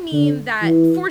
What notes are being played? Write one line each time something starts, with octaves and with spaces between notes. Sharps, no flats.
D3
E3